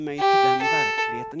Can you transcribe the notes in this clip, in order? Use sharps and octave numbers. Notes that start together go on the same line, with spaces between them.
G4
A4